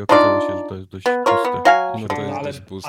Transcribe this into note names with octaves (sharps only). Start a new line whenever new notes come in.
D4 D#4 F4 D5
B3
F4 A#4 C#5
B3
F#3 F5 G#5
D3